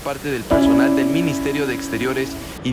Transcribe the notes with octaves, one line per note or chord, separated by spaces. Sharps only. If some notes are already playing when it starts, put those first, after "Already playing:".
C#4 E4 D5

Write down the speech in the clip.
parte del personal del Ministerio de Exteriores y